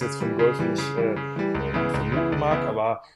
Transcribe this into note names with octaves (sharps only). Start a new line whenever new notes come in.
C#3
E3 G3
C#3
E3 G3
C#3
E3 G3
C#3
E3 G3
C#2
C#3 E3 B3 E4
C#2
C#3 E3 B3 E4
C#2
C#3 E3 B3 E4